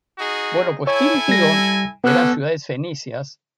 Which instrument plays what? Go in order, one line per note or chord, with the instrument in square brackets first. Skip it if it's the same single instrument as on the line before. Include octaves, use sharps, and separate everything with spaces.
[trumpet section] D#4 F#4 G#4
[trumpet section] E4 A4 G#5 [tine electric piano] C#5
[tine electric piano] G3 A#6
[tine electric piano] B3 F#6 [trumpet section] C#4 D4 A4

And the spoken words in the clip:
Bueno, pues Tiro y Sidón eran ciudades fenicias,